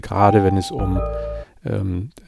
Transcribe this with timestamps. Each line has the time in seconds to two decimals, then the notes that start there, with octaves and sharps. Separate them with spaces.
0.17 G5
0.79 A1 A4
0.96 A4 A#4 D5